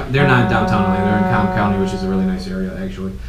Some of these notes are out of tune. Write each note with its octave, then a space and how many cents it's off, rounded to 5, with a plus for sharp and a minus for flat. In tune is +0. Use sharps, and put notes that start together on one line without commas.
F#3 +0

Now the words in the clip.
Co- They're not in downtown Atlanta. They're in Cobb County, which is a really nice area actually.